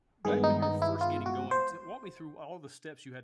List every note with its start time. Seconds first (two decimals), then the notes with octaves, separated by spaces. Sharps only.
0.25 G2 D#3 G#3 B3 G#4
0.44 D#4
0.62 D#4
0.82 E4
1.01 F4
1.26 F#4
1.51 C5